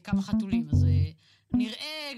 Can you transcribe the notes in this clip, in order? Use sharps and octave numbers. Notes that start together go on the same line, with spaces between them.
G3
A3
A#3
F#2 C#3 B3
B3